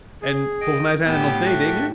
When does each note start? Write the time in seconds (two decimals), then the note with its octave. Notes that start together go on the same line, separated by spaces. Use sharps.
0.23 G#4
0.61 D#5 G5
1.07 A2 B3 G4 G#5 E6
1.46 F#4 A4 E5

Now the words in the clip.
En volgens mij zijn er dan twee dingen.